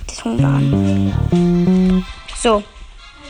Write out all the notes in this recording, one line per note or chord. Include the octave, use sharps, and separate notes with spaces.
C#3
G2
D1
F3
F#3